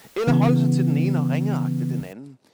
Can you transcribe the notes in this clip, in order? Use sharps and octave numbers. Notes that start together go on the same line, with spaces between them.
C#3 E3 B3